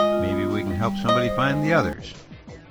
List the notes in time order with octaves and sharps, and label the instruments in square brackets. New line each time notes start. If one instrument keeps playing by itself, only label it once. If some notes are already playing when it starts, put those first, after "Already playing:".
Already playing: [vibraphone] G#3 F4 [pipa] D#5
[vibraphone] F4
B3
G3
G3
G3
[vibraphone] C5 [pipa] D#5
[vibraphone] C5
G#3
D4